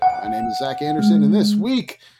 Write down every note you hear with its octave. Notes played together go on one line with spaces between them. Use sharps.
F#5
G#3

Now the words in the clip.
My name is Zach Anderson, and this week